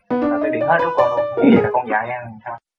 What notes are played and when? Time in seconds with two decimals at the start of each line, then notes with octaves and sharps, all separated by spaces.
0.10 B3
0.22 D4
0.41 D#4
0.61 D5
0.79 B4
0.98 D5
1.17 D5
1.37 A#4
1.52 A#4
1.56 G#4